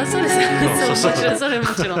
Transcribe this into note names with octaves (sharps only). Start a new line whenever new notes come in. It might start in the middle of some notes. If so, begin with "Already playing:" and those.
Already playing: C#3 F#3 A3 C#4
G#4
G#4
F#4
C#3 F#3 A3 C#4 G#4
F#4
A2 G#3 B3 E4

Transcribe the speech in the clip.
あ、そうです。そそうう、そうもちろん、それもちろん。